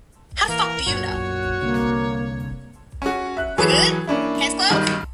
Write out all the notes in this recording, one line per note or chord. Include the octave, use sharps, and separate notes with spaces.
E3 A#3 A#4
B1 F#2 A#2 F#4 C#5
C2 D3 A#3
C#4 F#4
E5 F#6
E3 F#3 G#4 A4 B4 C#5
A#3 C#4 D4 E4
B1 G2 D#3